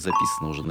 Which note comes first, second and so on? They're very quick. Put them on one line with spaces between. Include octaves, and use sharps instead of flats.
B5 A5 C#6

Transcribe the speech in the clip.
записано уже на